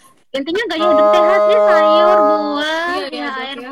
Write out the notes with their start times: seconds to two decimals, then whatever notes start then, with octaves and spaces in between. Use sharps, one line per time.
0.79 G#3 G#4